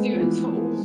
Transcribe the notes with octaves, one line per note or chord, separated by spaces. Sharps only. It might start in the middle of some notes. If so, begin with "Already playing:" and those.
Already playing: G#3 A3 B3 C4
F3
E3